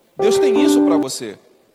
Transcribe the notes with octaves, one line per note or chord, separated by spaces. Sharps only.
G4
D4